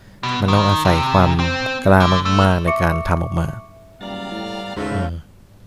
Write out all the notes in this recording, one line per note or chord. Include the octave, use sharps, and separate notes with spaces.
B2
D#3
C3
C4
D3
A3
E5 C#6 D6 C#7
F#1 G3 B3 D5 F5 A#5 A6
A2
D#2 G#2 C#3 E3 A3 F4 F#4 E5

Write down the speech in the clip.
มันต้องอาศัยความกล้ามาก ๆ ในการทำออกมาอืม